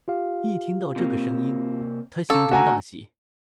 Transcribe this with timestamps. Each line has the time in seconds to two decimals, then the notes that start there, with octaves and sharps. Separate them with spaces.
0.08 F4 G4 F5
0.96 C3 A#3 C4
2.30 C#4 A4 F5 A#5 D6 E6
2.51 D3 G#3 A3 F#4 G#5 A#5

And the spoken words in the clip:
一听到这个声音，他心中大喜，